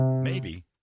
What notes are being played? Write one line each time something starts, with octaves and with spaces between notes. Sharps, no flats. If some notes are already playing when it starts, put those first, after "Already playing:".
Already playing: C3